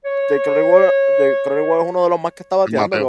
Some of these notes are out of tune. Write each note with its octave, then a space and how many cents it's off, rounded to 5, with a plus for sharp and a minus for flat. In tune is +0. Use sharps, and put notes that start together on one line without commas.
C#5 -15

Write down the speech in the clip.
Jake Cronenworth es uno de los más que está bateando, que Mateo.